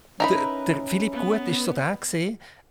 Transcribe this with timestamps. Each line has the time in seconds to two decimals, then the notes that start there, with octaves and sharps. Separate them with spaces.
0.20 C#4 D#4 E4 A#4 B4 A#5 B5
1.14 B3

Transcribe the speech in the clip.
der, der Philipp Gut ist so der gesehen,